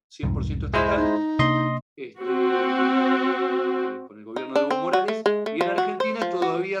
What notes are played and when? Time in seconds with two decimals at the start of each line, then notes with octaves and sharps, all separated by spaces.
0.23 C2 F2 G#2
0.74 G#3 E4 C5 E5
0.96 D#4
1.39 C3 A#3 D4 D#5 C6
2.20 C4 F#4
4.36 D#4
4.56 D4
4.71 C4
4.93 F#4
5.08 A3
5.26 G#3
5.46 A3
5.61 F3
5.78 F#4
6.00 C5
6.22 F3
6.42 F#4